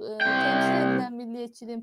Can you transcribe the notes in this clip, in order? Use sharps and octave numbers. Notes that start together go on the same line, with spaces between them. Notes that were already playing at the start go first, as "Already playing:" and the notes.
C2 G5